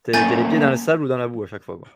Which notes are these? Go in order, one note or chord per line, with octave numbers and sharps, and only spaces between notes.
A3 A#3 C#4 G#5 G6 A6